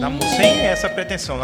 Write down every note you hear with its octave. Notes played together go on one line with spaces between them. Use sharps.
G#5
F#5
D#5